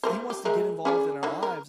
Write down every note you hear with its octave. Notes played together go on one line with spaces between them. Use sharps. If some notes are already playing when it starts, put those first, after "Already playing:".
A3 A#4 C5
G4
G#3 A3 A#4
C#4 G#4 D5
D3 D#3 E4
A#4